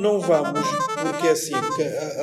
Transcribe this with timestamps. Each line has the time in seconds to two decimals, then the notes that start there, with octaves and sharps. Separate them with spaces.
0.22 C4
0.33 D4
0.44 F4
0.55 A4
0.63 C5
0.72 D5
0.79 C5
0.88 A4
0.96 D4
1.04 C4
1.12 D4
1.20 F4
1.53 G4
1.62 A4
1.70 C5